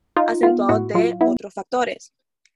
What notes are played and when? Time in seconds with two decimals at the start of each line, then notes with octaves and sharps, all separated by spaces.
0.17 D#4 F4
0.43 B3 F4
0.69 A2 E4 F#4
0.94 F#3 F4
1.21 B3 E4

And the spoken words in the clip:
acentuados de otros factores.